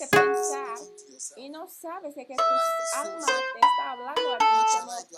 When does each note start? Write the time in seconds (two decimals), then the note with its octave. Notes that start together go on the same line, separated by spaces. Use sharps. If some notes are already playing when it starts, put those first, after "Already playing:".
0.13 F#4 G#4
2.38 E5
3.28 C5
3.62 B5
4.16 B4
4.40 A4